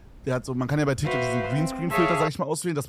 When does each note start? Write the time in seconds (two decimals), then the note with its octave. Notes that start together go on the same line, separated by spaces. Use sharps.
1.04 F#4 B4 C5 E5 F5
1.53 C4
1.91 G#4 A4 C#5 E5 F5 A5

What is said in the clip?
der hat so, man kann ja bei TikTok diesen Greenscreen-Filter, sag ich mal, auswählen, dass